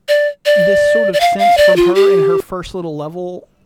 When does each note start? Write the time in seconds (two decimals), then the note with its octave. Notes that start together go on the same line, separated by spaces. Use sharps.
0.08 D5
0.46 D5
1.13 D5
1.20 F5
1.39 F5
1.57 D5
1.76 F4
1.95 G4